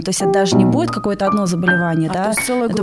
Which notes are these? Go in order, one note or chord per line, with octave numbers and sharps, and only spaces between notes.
G4
B1
A#2
D#6
D6
G6
C#7